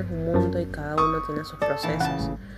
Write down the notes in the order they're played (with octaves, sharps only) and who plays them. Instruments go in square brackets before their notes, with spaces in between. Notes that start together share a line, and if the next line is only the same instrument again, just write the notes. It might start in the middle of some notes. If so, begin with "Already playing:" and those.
[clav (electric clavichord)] F#2 A5
[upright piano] C#6 D#6
[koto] A4 [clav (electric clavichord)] D5
[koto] A#2 E3 A5
[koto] C#3 A5 [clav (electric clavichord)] F#5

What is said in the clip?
es un mundo y cada uno tiene sus procesos